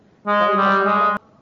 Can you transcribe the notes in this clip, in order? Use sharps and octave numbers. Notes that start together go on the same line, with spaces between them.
G#3
G3
G#3